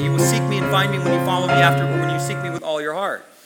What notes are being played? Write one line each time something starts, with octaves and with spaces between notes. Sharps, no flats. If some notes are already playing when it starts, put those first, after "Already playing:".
Already playing: C#3
F3 C4 F4
C#3
F3 C4 F4
C#3 F5
F4